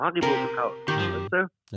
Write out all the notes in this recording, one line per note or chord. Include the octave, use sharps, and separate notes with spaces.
C3 A#4
D#3 G4
F3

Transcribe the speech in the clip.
Haribo gekauft, Mhm. weißt du?